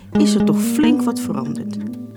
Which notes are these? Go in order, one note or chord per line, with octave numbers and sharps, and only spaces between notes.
G#3
G#3
A#3
A#3
B3
G#3
A#3
G#3
B3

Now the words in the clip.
is er toch flink wat veranderd.